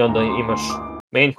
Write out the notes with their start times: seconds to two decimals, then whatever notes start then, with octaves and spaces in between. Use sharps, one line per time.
0.08 D2 A#5
0.18 D6
0.28 C6
0.49 D2 C6
0.70 D6